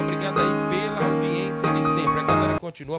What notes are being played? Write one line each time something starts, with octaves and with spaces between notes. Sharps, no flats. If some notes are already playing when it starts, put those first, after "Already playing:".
Already playing: D#3 G#3 C#4 D#6
D#3 G#3 C#4 D#6
D#3 A#3 C#4
D#3 A#3 C#4 D#6
D#6
C#6
F#2 D#3 G#3 D#4 D#6